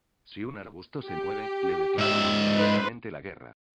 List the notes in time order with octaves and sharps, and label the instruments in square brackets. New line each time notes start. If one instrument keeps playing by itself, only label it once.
[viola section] G4
[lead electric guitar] G#2 E5
[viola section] B4 C5